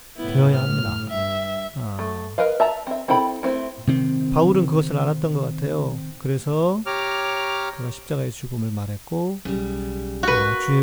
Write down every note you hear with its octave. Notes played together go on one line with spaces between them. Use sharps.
G1 A2 B3 E4
F6
G2 E5
A3
A#4 B4 D#5 F5
E5 A5 A#5
C4 E5
C4 E4 A4 G5 B5
A3 C4 E4
C3 D#3 C4
G4 C#5 A#5 D6 F6
B1 C#3 G3
F#4 B4